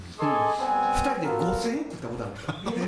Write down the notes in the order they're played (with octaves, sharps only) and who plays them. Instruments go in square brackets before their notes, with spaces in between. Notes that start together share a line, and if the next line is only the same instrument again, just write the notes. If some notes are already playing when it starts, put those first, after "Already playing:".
[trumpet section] G#4 A4 D#5 G#5 C6 D6
G3 B3 C4 G#5
B3 F4 F#4 A4 A#4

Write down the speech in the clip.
ん。二人で5000円食ったことある